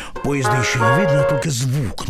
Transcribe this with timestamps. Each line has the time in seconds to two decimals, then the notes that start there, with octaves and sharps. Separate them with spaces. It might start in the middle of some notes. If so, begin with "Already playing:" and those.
0.16 C5
0.44 G#3 F5
0.80 A#4 C#5 F5
1.19 C5